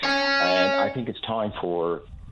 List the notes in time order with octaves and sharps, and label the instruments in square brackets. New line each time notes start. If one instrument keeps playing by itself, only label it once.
[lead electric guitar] C#5 G#5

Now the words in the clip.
And I think it's time for